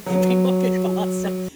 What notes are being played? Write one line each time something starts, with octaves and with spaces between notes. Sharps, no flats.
F#3